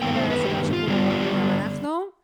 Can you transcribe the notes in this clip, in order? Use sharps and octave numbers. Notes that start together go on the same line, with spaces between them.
G2 D#3 B3 G5
C5
B4
G4
F4
D3 G3 B3 D4 F4
F4
G4